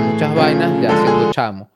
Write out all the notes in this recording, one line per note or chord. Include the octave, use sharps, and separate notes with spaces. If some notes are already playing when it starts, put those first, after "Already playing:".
Already playing: A2 E3 A3 G#4
C#3 F3 A3
D3 F3 G#3 A4
G#4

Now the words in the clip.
muchas vainas ya Mm. siendo chamo.